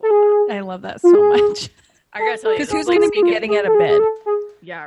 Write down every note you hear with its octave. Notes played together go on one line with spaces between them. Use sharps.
A4
G#4
F4
G#4
A4
A4
G#4
F4
G#4
G#4
F4
G#4
A4
G#4
G#4
A4
G#4